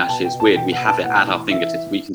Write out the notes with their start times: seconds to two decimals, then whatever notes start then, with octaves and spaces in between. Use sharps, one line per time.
0.02 G5
0.09 B2 A5
0.25 G5
0.33 B2
0.40 A5
0.56 B2 G5
0.72 F#5
0.80 B2
0.88 A5
1.03 A2 F#5
1.27 E3
1.51 E3 E5
1.74 E3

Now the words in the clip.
actually, it's weird. We have it at our fingertips. We can